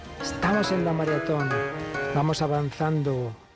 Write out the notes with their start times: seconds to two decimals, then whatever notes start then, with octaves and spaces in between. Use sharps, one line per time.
0.20 D#3 C#4
0.42 C#3 G#4
0.53 F#4
0.63 C#3 E4
0.85 D#3
1.07 E3 G#4
1.40 F#4
1.50 C#3 G#4
1.72 D#3
1.94 C#3 F#4